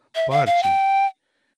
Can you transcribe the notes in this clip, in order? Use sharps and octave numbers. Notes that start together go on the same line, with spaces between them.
E5
F5
F5
G5